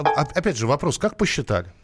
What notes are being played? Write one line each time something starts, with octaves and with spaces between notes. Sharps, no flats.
A4 G5 G#5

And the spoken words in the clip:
Опять же, вопрос, как посчитали?